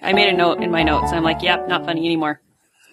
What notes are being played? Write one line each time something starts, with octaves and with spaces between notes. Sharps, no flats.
F#3 F5 G#5
F#3
A3
D2 F5 G#5
B5
D2 F#5 A5
A3 F5 G#5
F#3 D5 F#5
D3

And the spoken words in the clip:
I made a note in my notes. I'm like, yep, not funny anymore.